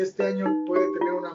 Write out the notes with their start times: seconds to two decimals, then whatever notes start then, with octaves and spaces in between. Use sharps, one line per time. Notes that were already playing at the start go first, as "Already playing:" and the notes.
0.20 B4
0.46 D#4
0.76 G4
1.01 F4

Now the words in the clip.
este año puede tener una